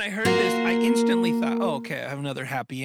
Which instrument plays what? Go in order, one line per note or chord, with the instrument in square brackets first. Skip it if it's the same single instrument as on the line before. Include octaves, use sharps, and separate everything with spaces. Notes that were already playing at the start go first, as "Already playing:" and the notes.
[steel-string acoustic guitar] A#3 F4 F#4 A#4